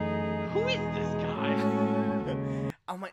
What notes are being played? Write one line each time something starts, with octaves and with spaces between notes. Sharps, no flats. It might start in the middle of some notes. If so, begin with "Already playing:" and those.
Already playing: F#2 E3 A3 D#4 G#4
E2 B2 G#3 D#4 G#4
A2 G#3 C#4 F#4 A4
D#2 C#3 G#3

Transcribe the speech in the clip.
who is this guy? oh my!